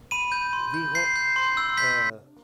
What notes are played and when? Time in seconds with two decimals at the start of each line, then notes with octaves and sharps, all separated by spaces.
0.11 B5 D#7
0.32 G6
0.53 C6
0.74 G6
0.95 G6 C7
1.16 G6
1.36 C6
1.57 E6
1.77 G6 B6